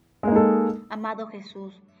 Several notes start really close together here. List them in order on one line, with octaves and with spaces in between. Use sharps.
G#3 A#3 D#4 A4